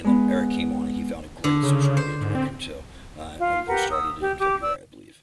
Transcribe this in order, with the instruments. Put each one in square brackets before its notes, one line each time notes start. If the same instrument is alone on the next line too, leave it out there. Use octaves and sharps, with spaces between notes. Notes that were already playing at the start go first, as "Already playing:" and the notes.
[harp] G#3 B3
[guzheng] D3
[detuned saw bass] C#3
[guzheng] C5
[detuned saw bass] G#2
C4
[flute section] F4
G4 A#4 B4 F#5
D#6 E6
G4
G4 D6
D5 E6